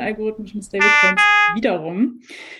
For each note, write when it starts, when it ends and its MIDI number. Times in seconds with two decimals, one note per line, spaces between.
0.80 1.08 62
1.17 1.51 68